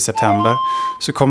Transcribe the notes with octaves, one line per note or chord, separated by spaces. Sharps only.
A5
F5
C6